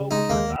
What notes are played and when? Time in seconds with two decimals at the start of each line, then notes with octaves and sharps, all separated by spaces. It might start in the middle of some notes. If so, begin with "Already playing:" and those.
Already playing: C#3
0.11 G#3 D#4
0.29 D#2 A#3